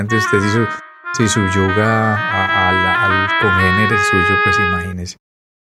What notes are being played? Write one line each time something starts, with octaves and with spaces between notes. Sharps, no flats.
F#4
F4
E4
D#4
F4
D#4
E4
D#4
D4
D4
D#4
E4
E4
F4
D#4
E4
F4
F#4
G#4